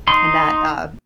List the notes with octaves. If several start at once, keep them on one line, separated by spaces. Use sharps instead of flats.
D#4 C6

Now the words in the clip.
And that, uh,